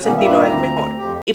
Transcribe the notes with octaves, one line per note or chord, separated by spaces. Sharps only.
B2 D#3 G3 A#3 B3 C#4
G2 A#2 G3 A#3 E5
D2 C4 A#5
F2 G4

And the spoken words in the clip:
sentirlo a él mejor y